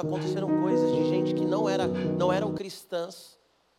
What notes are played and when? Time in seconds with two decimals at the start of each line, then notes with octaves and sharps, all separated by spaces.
0.03 D#3
0.25 F#3
0.48 D#4
0.70 B3
0.93 D#3
1.15 F#3
1.38 D#4
1.60 B3
1.82 F#2
2.04 D#3
2.27 D#4